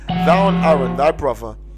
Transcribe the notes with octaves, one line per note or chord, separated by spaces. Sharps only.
F3 F#5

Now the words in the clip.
thou and Aaron thy brother,